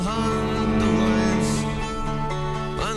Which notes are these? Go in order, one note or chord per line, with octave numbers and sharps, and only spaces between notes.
G#2 A3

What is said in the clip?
haunt the waves. And